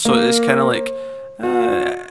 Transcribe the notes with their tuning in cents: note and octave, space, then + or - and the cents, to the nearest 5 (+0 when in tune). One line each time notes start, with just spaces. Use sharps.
A#3 +0
C5 +45
F#4 -45